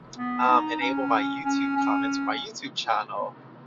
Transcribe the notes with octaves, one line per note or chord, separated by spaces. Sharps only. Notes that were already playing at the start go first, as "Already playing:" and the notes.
B3
D#4
C#4
C#4
C#4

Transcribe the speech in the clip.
um, enable my YouTube comments for my YouTube channel,